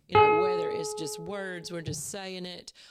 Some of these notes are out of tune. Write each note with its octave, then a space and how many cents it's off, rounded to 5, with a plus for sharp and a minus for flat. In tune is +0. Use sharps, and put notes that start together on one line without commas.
G#4 +35